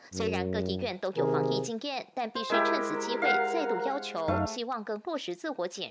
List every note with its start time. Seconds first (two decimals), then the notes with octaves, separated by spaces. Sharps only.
0.13 F#2
1.16 C3 D#3 G#4 A#4
2.35 C5
2.50 G#3 E4 G4 A#4
3.22 F5 F#5
4.28 F#2 A3 D#4 F5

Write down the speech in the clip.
虽然各医院都有防疫经验，但必须趁此机会再度要求，希望更落实自我检。